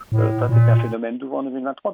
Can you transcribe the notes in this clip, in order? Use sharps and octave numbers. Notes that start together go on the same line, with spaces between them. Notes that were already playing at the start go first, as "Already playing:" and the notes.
A2
A#2